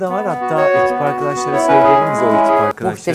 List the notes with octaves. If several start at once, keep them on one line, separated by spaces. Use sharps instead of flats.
B3
B3
F#4
F#4 C#5
B3
B3
F#4
F#4
B3
E4 C#5
C#4 B4
G#4
G#3
E4
C#4
G#4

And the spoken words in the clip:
da var. Hatta ekip arkadaşlara söyleyelim biz o ekip arkadaşlara.